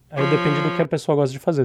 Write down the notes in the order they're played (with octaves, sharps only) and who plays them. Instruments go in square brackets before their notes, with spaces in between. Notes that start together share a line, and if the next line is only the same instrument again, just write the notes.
[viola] F3 C#5